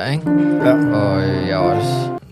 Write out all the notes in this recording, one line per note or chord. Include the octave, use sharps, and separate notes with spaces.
D#3
F3 D4
D#3 D4
B2
C3
F3
D#3
D3 F4
C3